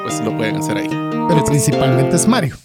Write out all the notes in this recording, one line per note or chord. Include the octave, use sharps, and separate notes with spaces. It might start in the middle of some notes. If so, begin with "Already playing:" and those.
Already playing: G3 D#5
D#3 F5
D#3
D#3
D#3
D#3 D#5
A#3
A3
A3
C3 F5
F3
A3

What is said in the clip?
pues lo pueden hacer ahí. Pero principalmente es Mario.